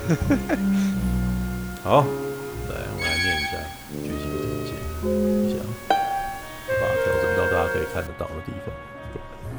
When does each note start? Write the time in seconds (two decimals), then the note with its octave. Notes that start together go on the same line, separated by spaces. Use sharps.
0.21 C2
0.52 G3
0.96 B1
2.02 C#3
2.99 G5 G#6 C#7
3.89 D2
4.33 G4
5.03 G#3 F#4 C5
5.90 G5
6.68 C5
6.94 A#4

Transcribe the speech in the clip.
对，好，来我来念一下剧情简介，一下，我把它调整到大家可以看得到的地方。